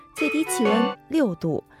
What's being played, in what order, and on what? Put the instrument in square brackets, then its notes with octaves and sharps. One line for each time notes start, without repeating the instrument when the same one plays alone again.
[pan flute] A4 [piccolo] D#7
[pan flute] F#4 [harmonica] B4 [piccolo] F#5
[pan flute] G3 [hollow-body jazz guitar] C4 B4 C#5 [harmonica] D5 A5